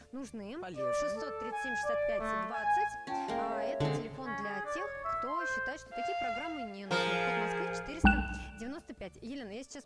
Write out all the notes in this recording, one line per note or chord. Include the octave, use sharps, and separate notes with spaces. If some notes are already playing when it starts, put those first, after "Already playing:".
D5
A4
G#5
D5
A3
G#5
C#4 F4 G5 A5
G#3 A#3 G5
C#5 E5
D3 G#3 C4
C#4
G#4
D5
C#5
E5
C6
C5
F5
F3 G#4 A#4
B1 G#3 G5 F#6 E7